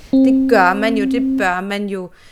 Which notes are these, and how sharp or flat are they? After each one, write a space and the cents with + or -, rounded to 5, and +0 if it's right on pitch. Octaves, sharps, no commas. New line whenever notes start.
C4 +25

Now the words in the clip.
det gør man jo, det bør man jo.